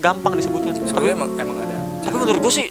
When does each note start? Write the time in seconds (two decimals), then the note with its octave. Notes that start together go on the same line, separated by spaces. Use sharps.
0.05 F#3 C#4
0.24 C#3 F#4
0.34 E4
0.43 C#3 F4
0.62 A3 E4
0.82 A3 C4
1.01 F#3
1.21 F#4
1.39 D4
1.59 F3
1.78 C#3
1.97 C#4 E4
2.14 G#3 D#4
2.24 D4
2.36 G3 C#4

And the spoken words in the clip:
gampang disebutkan. Tapi sebenarnya emang emang ada tapi cara- menurut gue sih